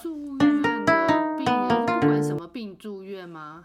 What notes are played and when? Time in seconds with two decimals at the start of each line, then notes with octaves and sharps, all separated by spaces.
0.40 D4
0.64 A#4
0.87 E4
1.08 D#4
1.46 B3
1.70 A#3
1.88 F4
2.02 D3